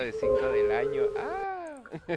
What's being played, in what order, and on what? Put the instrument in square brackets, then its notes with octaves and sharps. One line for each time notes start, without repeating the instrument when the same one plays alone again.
[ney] A4
[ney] G#4 [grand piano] C5
[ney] G#4
A4
G#4
G#4
A4